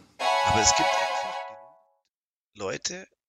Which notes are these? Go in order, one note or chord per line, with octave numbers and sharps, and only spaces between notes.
C#5 E5 F#5 G#5 A5 B5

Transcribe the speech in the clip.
Aber es gibt einfach Leute,